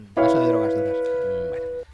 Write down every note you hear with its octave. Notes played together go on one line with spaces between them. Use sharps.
E4 B4 C#5 F5